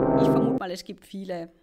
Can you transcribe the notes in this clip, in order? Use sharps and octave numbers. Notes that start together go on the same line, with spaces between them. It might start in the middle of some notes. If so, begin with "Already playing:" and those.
Already playing: C#2 C3 D#3
C4